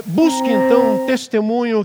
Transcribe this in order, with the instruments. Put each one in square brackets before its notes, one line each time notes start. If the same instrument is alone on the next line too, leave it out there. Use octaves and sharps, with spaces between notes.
[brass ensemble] C4 A#5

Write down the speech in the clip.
busque então um testemunho